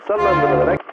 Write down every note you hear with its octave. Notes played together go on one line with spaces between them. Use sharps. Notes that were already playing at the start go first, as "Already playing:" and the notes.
D2 F4
D3
D2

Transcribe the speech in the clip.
sallandırılarak